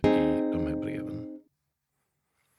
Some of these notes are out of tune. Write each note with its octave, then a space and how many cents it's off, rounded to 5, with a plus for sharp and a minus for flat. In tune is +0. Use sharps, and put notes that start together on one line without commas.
C4 +0 D#4 -15 G#4 +0